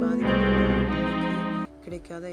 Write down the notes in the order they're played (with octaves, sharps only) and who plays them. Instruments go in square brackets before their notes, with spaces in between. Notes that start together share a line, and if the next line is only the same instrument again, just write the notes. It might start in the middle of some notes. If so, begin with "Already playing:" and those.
Already playing: [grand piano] A3 B3
[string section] C2 B2 G#3 C4
F3 G#3 C4 D#4